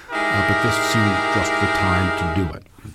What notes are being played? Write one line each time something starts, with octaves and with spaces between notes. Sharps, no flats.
G#3 D#4 E4 G4 A#4